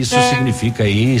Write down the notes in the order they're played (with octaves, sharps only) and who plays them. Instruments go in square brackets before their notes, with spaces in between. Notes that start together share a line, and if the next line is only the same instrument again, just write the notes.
[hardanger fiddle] B3